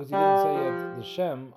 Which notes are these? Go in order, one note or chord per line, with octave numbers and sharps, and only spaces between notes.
G3
F3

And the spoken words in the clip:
as you didn't say yet the Shem